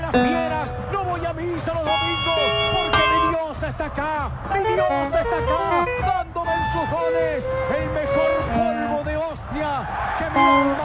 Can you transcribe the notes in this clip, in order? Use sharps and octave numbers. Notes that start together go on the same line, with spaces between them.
B3
G#5 C#6 F6
G#4 E5
C5 D6
G5
A4
D#5
C#4
E5
A#4
C5
G4
F4
B4
F#5
A5
B4
C5
C#5
A#3
C#4 C6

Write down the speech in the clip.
las fieras. No voy a misa los domingos, porque mi Dios está acá, mi Dios está acá, dándome en sus goles el mejor polvo de hostia que mi alma